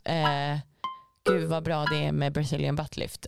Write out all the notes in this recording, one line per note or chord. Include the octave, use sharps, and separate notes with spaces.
A#5 B5 E6 G#6
C6
G#4 B4 E6
B5 F6 G#6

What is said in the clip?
Eh, gud vad bra det är med Brazilian buttlift.